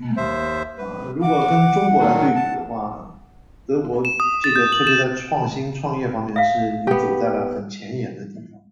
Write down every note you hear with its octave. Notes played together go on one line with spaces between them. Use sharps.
D#2 C5 E5
B4
F#5 D6
D#3 F#3 D4
A5
E7
D#6
A6
G6
F#7
E7
E5 F5
B3 G4 A5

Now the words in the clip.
嗯。啊，如果跟中国来对比的话，德国这个特别在创新创业方面是已经走在了很前沿的地方。